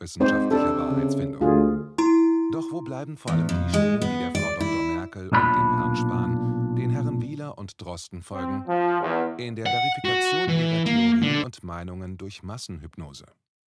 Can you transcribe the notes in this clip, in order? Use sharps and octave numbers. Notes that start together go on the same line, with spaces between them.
G#2 C4 C5
C3 D4 A4
C#3
D2 F4 G#4
E4 A#5 C6
E2
F2
G#3
B3
D5
E4
B1 A#2 D4 G4 B5
C4
F3
E2
F#5
F#4
E3
A#3
D3